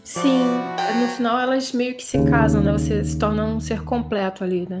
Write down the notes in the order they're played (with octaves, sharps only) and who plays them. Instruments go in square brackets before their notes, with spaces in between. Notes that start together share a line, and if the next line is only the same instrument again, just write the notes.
[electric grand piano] F3 [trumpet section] E4 F#4 [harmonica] D5
[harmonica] F#3 [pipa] G5
[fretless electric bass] D#2 C#3